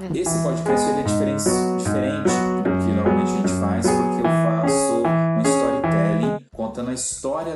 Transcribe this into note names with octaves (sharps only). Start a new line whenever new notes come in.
E3
G#3 B3 G#4
G#2
F#3 B3 F#4
G#2
F#3 B3 F#4
F#2
F#3 B3 G#4
F#2
F#3 B3 G#4
E3
C#4 G#4
E3
C#4 G#4
E3
G#3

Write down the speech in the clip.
Uhum. Esse podcast ele é diferente, diferente do que normalmente a gente faz, porque eu faço um storytelling contando a história